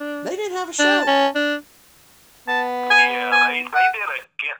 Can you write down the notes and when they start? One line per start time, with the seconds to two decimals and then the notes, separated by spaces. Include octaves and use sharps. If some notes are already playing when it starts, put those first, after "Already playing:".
Already playing: D4
0.79 D4 A5
1.07 C#4
1.35 D4
2.48 B3 A5
2.91 G#5
3.32 G#5
3.75 F#5